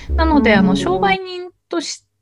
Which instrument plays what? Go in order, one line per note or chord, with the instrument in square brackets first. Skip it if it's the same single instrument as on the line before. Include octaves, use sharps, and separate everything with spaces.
[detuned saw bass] C#2
A3
C#3
F#3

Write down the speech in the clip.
なのであの商売人とし